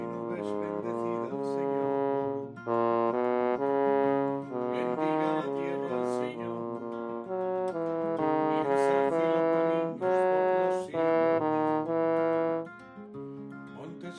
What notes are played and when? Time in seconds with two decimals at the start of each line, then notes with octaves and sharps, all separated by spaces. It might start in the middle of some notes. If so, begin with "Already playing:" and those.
Already playing: A#2
0.37 G#2
0.83 A#2
1.29 C#3
2.67 A#2
3.13 B2
3.58 C#3
4.51 B2
4.97 D#3
5.43 C#3
5.89 B2
6.35 A#2
6.80 A#2
7.27 F#3
7.73 E3
8.18 D#3
8.65 C#3
9.11 E3
10.02 F#3
10.94 E3
11.40 D#3
11.86 E3